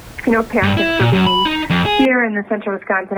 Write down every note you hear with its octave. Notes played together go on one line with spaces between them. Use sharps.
G2
E4
A#2
F#2
B5
D#4
F2
G#4